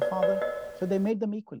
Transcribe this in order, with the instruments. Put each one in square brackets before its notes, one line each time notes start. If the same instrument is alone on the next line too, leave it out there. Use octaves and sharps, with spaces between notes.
[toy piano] D5
D5
D#5